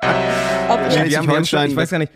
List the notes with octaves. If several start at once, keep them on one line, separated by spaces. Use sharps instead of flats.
C2 C3 F#3 D#5 F#5
E5
D#5
E5
C2 C3 F#3 E5
E5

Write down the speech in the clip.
Ob Ja, ihr, haben- wir haben schon- ich weiß gar nicht.